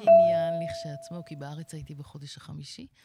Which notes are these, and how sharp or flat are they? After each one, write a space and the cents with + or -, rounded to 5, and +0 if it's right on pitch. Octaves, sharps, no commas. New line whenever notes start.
E5 +20